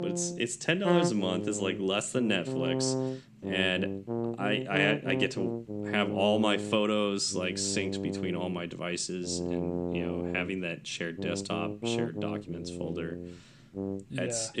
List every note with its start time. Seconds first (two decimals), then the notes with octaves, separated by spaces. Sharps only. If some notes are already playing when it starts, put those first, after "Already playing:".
Already playing: F3
0.85 F3
1.16 G#2
2.14 A#2
2.46 C3
3.43 G2
3.75 G2
4.07 A#2
4.39 C3
4.72 D3
5.04 C3
5.36 A#2
5.69 G#2
7.30 G2
9.24 F2
11.18 G2
11.49 G#2
11.82 A#2
12.15 G#2
12.47 F2
13.75 G2